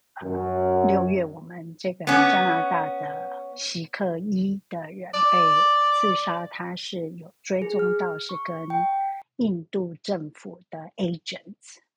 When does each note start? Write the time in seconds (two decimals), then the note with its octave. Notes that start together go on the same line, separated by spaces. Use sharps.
0.21 F#2
2.07 B3 C#4
5.14 D5
7.62 G#4
7.79 F6
8.29 C#6
8.70 G5